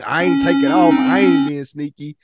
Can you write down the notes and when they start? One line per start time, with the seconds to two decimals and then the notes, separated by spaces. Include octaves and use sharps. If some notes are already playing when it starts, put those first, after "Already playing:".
0.20 C#4
0.43 C#4
0.67 D#4
0.82 C#4
0.91 C4
1.16 C#4